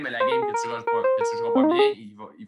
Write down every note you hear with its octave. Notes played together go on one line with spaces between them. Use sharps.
C5
A#4
G#4
A#4
A#4
C5
A#4
C4
D#4
F4
G#4